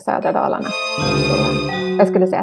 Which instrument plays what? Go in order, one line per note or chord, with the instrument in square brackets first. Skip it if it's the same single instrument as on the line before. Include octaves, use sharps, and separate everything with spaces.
[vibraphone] D#5
[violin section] A3 C5 D#6
[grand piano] C#2 D3 [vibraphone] D4 F4 G4
[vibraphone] F#3 F#4 [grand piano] G5